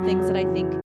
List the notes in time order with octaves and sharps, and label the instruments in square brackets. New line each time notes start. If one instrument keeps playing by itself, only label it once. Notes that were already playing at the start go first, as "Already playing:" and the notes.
Already playing: [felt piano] F2 [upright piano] F#3
[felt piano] C#3
E3